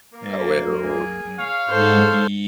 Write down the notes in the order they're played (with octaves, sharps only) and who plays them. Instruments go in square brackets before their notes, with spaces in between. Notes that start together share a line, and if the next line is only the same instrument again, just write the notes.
[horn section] A#3
[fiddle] G#4
[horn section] C#5 F5
[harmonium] G#2 [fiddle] A4 C5